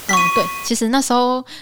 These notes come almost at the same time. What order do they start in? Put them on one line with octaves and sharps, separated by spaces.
B6 C#6 D#7